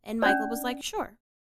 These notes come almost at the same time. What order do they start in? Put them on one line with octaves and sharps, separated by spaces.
D5 C#4 D4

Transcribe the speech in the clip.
And Michael was like, Sure